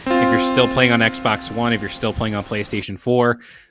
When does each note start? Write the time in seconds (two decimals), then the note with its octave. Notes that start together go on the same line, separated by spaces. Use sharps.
0.06 C4 F4